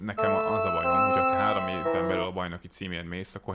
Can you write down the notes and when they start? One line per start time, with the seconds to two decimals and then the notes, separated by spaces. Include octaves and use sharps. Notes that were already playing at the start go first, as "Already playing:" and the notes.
0.18 A3 E6
0.84 C4
1.34 E5
1.85 E3 A#5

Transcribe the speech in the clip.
nekem az a bajom, hogy ha te három éven belül a bajnoki címért mész, akkor